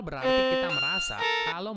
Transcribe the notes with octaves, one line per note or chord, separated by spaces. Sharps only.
C4
F6
A4 A#4